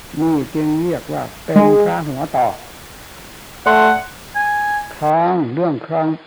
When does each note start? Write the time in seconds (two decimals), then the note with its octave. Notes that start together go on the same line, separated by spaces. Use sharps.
1.56 G#3
3.66 A3 D5 F#5 C6
4.35 G#5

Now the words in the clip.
นี่จึงเรียกว่าเป็นพระหัวต่อครองเรื่องครอง